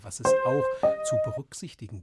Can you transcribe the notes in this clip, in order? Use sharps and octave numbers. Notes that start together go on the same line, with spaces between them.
C5
D#5